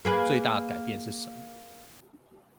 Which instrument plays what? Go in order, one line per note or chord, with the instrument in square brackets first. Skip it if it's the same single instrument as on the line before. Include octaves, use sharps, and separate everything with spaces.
[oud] A#3 G#4 B4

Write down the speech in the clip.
最大的改变是什么？